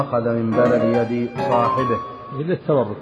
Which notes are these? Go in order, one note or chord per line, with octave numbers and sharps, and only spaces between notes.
D#3 A#3 C#4 C#6
D#5
C#5
G5
C3 G3 C#4 G#5
A#5
C6
C#6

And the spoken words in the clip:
أخذ من بلل يد صاحبه. للتبرك